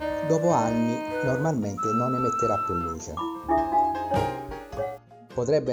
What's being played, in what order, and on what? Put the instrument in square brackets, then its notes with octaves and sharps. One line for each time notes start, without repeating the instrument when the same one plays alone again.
[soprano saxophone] D#4 [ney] D5
[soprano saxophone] D#4
[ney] B4
[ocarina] E6
[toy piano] E4 B5 D6
D4 E4 F4 G#4 E5 D#6
D#4 F#4 F5 G#5
D4 C#5
G#4 C#5 F5 F#5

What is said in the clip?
dopo anni normalmente non emetterà più luce. Potrebbe